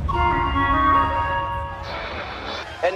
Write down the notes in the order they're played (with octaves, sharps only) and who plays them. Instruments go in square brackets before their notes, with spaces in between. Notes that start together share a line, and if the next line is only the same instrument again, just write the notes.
[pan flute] C#6
[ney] F4 [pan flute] A#5
[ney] C#4
[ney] C#4 [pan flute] C#6
[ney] D#4
[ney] C#5 [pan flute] A#5
[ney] C#5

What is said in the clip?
And